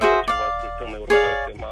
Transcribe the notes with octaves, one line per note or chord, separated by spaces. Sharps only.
F#4 G#4 C5 E5
D5 F5
G#4 C#5 D5 F5